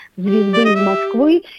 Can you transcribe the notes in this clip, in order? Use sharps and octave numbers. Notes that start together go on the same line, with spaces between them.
G4
D5
D#5
G4 E5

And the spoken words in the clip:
звезды из Москвы.